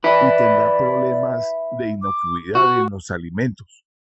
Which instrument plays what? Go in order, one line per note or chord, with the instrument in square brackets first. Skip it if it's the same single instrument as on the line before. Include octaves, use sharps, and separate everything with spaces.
[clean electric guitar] E4 B4 [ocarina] D5
[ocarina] D6
[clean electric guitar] F#4 [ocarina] C#6